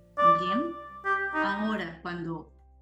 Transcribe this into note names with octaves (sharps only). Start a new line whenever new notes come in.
D5
G4
D#4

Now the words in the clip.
Bien. Ahora, cuando